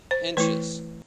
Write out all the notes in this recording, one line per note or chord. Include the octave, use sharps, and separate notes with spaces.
C5
E3 A3 E4 B4